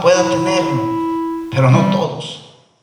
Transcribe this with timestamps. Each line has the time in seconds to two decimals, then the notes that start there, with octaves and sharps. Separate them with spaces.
0.15 E4
1.72 G3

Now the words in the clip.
pueda tenerlo, pero no todos.